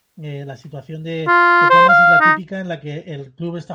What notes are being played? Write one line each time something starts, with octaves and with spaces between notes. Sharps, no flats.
F4
C5
F5
D#4